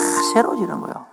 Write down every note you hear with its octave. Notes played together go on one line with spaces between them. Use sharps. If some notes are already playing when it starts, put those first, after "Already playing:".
Already playing: D4 F4 A#4 A5
C6